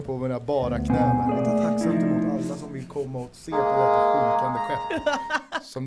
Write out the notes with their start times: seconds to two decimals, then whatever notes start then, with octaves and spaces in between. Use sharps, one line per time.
0.62 D2 B3
0.90 B2 B3 C4 G#5
1.29 A3 A#3 G#4 D5
1.81 F3 D#4 E4
3.52 G#3 A#3 G#4
4.56 A#5